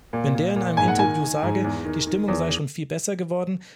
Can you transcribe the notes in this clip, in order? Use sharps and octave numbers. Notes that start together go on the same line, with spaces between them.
A#2
A#2
A#2
G#2 G#5
F#5
D#3 G#5
D#3
G#2
E2
D#3
D#3
E2